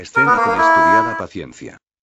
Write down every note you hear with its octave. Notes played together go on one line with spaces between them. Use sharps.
A#4
B3
A#3
A#3
E4